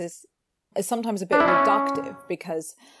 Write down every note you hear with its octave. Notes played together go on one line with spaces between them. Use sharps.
D4
E4
C#4